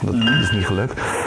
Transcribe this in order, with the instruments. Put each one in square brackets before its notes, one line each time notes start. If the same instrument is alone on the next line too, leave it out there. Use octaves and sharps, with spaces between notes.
[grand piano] F7
G6
F7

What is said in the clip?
Dat is niet gelukt.